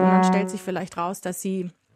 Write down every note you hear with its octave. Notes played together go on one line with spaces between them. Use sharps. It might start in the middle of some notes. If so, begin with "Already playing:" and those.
Already playing: F#3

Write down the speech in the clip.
Und dann stellt sich vielleicht raus, dass Sie